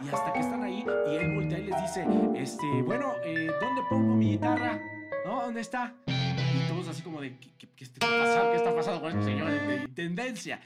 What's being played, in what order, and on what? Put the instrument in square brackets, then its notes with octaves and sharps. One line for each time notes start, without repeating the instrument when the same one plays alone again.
[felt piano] C#5 F5 A5 C#6
B3 G5 G#5 C#7
G#4 A#4 D5 F6
D#2 C7 D#7
E5 F#5 G5 A#5
G3 A3 A#3 D4 F4
[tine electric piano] B5
B2
D5
A6
D5
B5
A2
G#2
D#4
B6
C#5
[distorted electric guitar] F2 G5 [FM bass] C3
[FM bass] C3 [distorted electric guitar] E3 B4
[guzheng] A#3
[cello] G#2
D4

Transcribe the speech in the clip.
Y hasta que están ahí y él voltea y les dice, este, bueno, eh, ¿dónde pongo mi guitarra? ¿No? ¿Dónde está? Y todos así como de, ¿qué, qué, qué, pasa? ¿Qué está pasando con este señor de intendencia?